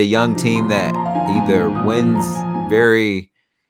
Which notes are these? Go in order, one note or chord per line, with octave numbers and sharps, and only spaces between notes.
F2 A#5
C3 D#3
A#2 C6
F3 C6
F2 A#5
F5
D#3 G#5
A#5
G#2 G#5
D#3
A#2 D#6
F3
F2 A#5
F3 G#5
G#2 G#5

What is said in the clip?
a young team that either wins very